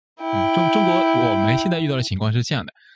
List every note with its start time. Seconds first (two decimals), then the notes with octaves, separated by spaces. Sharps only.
0.22 E4 G5